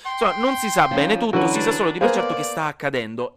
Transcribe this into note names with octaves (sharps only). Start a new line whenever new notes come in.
G5 C6
F3 C#4 D#4
D3 E3 F#3 C#4 F#4 B4
D4
A#3 B3 G#4 C5 F5
D5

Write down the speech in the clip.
Insomma, non si sa bene tutto, si sa solo di per certo che sta accadendo,